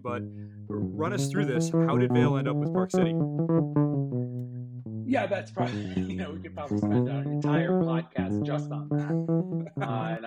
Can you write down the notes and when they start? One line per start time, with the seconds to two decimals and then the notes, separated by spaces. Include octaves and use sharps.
0.08 G#2
0.70 G#2
0.82 F#2
0.94 G#2
1.06 B2
1.19 C#3
1.37 D3
1.55 E3
1.73 E3
1.93 B2
2.10 B2
2.23 D3
2.29 C#3
2.47 D3
2.65 E3
2.75 F#3
2.94 F#3
3.02 E3
3.20 D3
3.39 E3
3.49 E3
3.57 D3
3.76 D3
3.94 C#3
4.12 B2
4.86 A2
5.59 B2
5.73 G#2
5.85 F#2
5.96 F#2
6.71 G#2
6.82 G#2
6.95 B2
7.08 C#3
7.26 D3
7.44 D3
7.56 E3
7.69 F#3
7.81 E3
8.18 F#2
8.30 G#2
8.42 D3
8.91 D3
9.09 E3
9.28 E3
9.40 F#3
9.52 E3
9.77 C#3
9.89 B2
10.01 E3